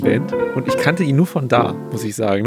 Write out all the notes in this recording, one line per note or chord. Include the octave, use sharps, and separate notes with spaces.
C#3 F3 G#3 B3
B4
A#4
C5
B4
D3 F#3 A3 C4 F4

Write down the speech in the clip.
Band. Und ich kannte ihn nur von da, muss ich sagen.